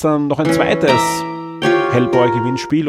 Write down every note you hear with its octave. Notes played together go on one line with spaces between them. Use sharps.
E3 C#4
E5 A#5 D6
F4 G4 C#5 G5
A#4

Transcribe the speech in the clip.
dann noch ein zweites Hellboy-Gewinnspiel